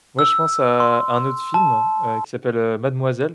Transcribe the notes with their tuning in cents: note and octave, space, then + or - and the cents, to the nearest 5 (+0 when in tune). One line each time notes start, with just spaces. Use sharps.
E6 +0
C6 -5
A5 -15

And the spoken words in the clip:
Moi, je pense à un autre film euh, qui s'appelle euh, Mademoiselle.